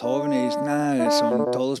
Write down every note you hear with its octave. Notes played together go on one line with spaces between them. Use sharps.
D4
E4
D4
B2
D3
B2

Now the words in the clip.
jóvenes, nada, son todos